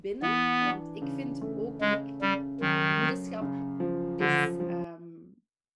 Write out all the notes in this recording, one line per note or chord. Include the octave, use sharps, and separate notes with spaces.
E3 B3
D4
C#3
A3
C#3 G#3
C#3 G3
F#2 D#3
F#2
C#3
F3
D3 F3
F3